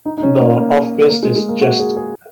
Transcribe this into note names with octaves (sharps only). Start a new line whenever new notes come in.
D#4
D#4
C#4
A#3
A#3
A#3
G#3
G#3
A#3
F#4
G#4
G#4